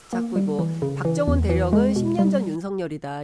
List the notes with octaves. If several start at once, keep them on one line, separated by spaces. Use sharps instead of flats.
A#3
G3
E3
C#3
E3
E2
E3
G#3
B2
G3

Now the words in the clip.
자꾸 뭐 박정원 대령은 10년 전 윤석열이다.